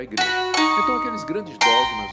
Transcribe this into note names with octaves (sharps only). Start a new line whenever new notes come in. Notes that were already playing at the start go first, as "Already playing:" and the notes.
F#4 B5
D#4 C#6
G5 A#5 C6